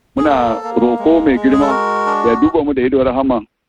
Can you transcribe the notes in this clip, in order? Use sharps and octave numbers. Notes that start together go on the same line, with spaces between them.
G#4
A#3 A4
A#3
G#3
G#3
G#4
A4
F#4 A#4
D4